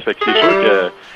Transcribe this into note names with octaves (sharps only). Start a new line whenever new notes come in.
G#4
F#4
A3
E4
G3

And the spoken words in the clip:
Fait que c'est sûr que